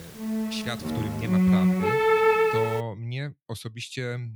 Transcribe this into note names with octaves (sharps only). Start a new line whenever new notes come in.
A3
D#2
F#3
A4